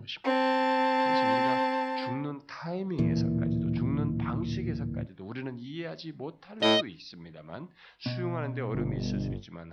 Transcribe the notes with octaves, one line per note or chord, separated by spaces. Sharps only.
C4 A5
D1 A#2 E3
A2 D#5
B2
G1